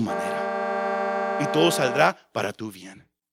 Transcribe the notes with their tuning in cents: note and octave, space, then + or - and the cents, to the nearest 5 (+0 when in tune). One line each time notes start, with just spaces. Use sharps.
G3 +30 A#3 -40 G4 +0